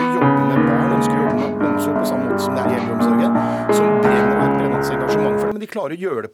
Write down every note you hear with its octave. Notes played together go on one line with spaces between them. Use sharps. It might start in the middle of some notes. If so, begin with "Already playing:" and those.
Already playing: B3
C#3
D#2
G#3
G1
G2
G1
G3
A#1
A#2
A#1
G#3
C#2
C#3
C#2
G#3